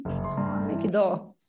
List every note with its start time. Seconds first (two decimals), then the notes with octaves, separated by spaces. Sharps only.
0.05 F#1
0.24 C6
0.37 G2
0.71 E3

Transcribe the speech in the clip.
Ai, Ai que dó.